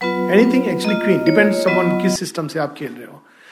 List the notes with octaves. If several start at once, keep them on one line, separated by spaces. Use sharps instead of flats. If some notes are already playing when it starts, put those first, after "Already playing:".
F#3 B3 F4 B4
B4
A#3 F4 D#5
C#5
F#3 B3 F4 D#5